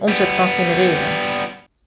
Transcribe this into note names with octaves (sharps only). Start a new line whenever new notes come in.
G3 B3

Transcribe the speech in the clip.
omzet kan genereren.